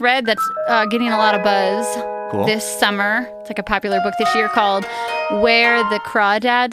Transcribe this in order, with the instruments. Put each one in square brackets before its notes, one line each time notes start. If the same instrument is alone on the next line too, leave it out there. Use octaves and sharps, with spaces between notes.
[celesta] G6
E6
D#5
D#6
[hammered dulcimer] G#3 B4 G#5 B5
[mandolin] F5
F#4 D#6
A#4
A#3 A#5
D#5
A4 A#5 C6 F6